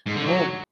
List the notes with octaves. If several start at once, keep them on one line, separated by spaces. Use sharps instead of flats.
G#2
D3
F#3